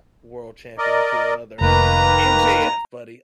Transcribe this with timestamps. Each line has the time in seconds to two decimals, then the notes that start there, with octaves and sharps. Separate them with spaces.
0.78 A#4 D5 D#5
1.61 F1 D#3 A#3 B4 A#5